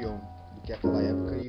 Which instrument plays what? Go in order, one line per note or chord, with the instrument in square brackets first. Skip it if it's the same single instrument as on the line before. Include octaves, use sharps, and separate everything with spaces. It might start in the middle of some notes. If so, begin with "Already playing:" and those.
Already playing: [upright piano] F2 F#5
F#2 F3 G#3 C#4 A#4